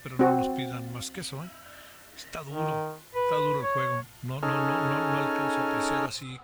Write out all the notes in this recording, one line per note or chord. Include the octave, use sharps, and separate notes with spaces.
C4 F#4
D#3
B4
C#5
C#4 D#4 G#4 A4 F6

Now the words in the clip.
pero no nos pidan más que eso. ¿eh? Está duro, está duro el juego. No, no, no, no, no alcanzo a apreciar así